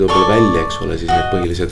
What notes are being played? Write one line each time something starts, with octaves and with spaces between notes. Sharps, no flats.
A4 C#5 D5 C#6
F#4 D#5